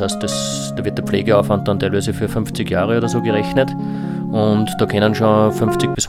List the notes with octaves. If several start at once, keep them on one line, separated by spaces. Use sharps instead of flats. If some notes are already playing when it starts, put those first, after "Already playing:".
G#3 F5
D#5
C#5
C#3 D#5
C#3
B3
G#3
C#3
F3 F5
C#4
F2
A#3
F3
C#4
F3 G#5
C#4
C#3
G#3
F3
C#4
F#3 F#5
F5
C#3 F#4
G#4
C#3
F#4
A#3 F#4
F4
F#3
F4
C#3